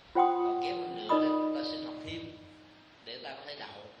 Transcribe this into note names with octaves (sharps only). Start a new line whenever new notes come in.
F4 C5 F#5 G5 C6 D#6
D#4 A#4 D5 D#5 B5 D#6